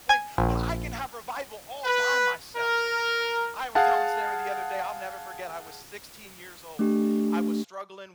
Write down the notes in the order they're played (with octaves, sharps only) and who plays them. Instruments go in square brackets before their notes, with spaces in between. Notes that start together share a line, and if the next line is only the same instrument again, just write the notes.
[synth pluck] G#5 G#6
A#1
[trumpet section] B4
A#4
[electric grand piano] G#4 F5 F#5 A5
[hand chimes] A3 D4 G4